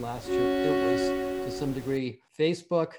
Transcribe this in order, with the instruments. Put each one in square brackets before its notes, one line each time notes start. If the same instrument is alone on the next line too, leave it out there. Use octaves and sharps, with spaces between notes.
[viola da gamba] C#4 F#4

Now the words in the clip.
Last year it was to some degree Facebook.